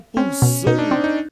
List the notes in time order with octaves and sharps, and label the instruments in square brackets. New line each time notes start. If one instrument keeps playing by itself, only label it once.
[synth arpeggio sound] C4 [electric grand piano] C#4
[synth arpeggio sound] B2
[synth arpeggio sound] B2 [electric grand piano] D#4
[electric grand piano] D4
[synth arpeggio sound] C4 [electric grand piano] D4
[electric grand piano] D#4